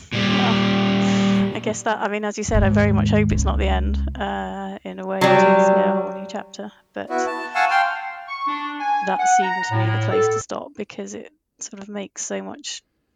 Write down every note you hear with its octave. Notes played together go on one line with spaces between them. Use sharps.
A#2 G3
D#2 G#2
C#2
F#3 G3
B3 E4 F#4
A5
F5 F#5 G#5 A5 C#6 E6
F5 G5 C6 F6
C#6
D4
G#5
F#5
A#5
A2
A4